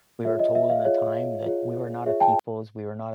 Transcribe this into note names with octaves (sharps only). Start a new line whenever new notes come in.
F4 G#4 C#5 E5
D#5
E5
D#5 F5
F4 G#4 C#5
F4 G#4 C#5
F4 G#4 C#5 E5
G5 A5